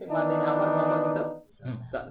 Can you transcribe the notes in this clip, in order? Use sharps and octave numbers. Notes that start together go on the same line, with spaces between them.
D#3 E3 B3 D4 D#4